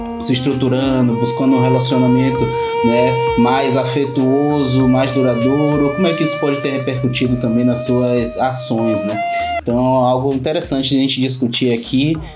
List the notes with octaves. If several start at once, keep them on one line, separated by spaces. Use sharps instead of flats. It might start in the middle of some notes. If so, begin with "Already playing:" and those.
Already playing: A#3
C4
D4
A#4
A#4
A#4
D5
D#5
D#5
F5